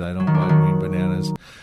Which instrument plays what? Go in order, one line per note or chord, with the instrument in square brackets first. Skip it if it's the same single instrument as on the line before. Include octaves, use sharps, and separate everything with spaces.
[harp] F#3
D#3
D4
F#4
D#3